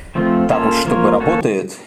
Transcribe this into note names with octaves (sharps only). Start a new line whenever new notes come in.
F3 A3 C4 F4
A#3 C#4 F4 A4
F3 A#3 F4 A#4 C#5
A#3 C#4 F#4 A4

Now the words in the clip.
так уж, чтобы работает.